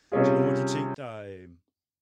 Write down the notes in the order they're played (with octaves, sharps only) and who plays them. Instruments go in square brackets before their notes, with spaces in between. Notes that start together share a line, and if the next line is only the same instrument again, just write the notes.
[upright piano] C3 G3 C#4 F4 G#4